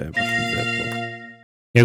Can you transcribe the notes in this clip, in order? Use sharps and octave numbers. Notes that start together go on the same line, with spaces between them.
A#2 F5 A#6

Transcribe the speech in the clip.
einfach schon sehr drauf. Ja,